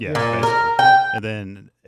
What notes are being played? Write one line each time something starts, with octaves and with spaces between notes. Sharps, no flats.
A#2
A#4
G5